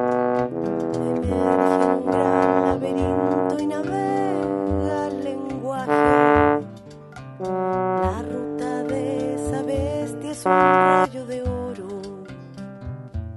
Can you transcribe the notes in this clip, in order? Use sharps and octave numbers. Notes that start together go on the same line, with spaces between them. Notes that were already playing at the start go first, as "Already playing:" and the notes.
Already playing: B2
E2
F#2
F#2
F#2
G2
D3
F#3
D3
F#3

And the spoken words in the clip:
Emerge en un gran laberinto y navega el lenguaje. La ruta de esa bestia es un rayo de oro.